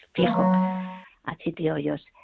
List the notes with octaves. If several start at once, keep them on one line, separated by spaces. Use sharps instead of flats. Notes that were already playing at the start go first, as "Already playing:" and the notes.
E3
A#3
A3
F#3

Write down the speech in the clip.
fijo, a Chiti Hoyos,